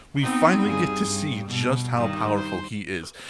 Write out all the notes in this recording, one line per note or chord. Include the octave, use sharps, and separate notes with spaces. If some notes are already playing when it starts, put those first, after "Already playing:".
B3 C4 D#4
G2 G#4
G2
B2
G2 D#3
C5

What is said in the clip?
We finally get to see just how powerful he is.